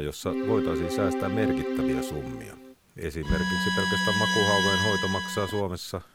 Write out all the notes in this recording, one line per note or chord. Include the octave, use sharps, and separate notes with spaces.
C4 G4
F#3 B5 G#6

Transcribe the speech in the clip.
jossa voitaisiin säästää merkittäviä summia. Esimerkiksi pelkästään makuhaavojen hoito maksaa Suomessa